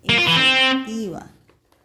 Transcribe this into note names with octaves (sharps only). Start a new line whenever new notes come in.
A#3
F4
E3
C4